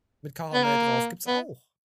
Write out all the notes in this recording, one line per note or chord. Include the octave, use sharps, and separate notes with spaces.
B3
A#3
B3